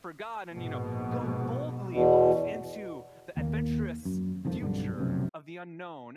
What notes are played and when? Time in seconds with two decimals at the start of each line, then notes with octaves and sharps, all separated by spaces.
0.51 A#1 G#2 B2
1.93 E2 B2
3.37 D#2 A#3
4.05 F#2
4.45 D#1 F2 D#3 F3
4.60 B1 G2 D3
4.98 F1 B1 F#2 C3